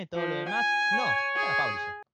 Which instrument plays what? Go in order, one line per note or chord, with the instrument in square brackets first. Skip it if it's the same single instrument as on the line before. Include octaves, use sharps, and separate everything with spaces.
[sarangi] F3
G#5
[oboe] C#5
[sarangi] G#4